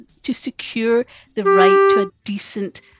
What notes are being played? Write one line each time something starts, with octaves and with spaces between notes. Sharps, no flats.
G4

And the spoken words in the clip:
to secure the right to a decent